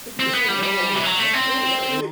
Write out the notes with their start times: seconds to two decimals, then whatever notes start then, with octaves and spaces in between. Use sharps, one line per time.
0.20 C4
0.34 B3
0.49 G3
0.63 G3
0.95 E3
1.06 F#3
1.19 A3
1.34 C4